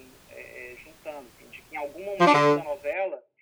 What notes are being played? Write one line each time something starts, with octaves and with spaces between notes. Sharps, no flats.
F3
D4
D3